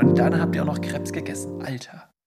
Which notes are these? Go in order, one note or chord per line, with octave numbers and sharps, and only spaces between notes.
G2 F3 A#3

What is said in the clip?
Und dann habt ihr auch noch Krebs gegessen. Alter.